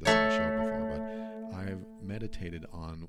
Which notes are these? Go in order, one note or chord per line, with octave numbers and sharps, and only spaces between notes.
A3 C#5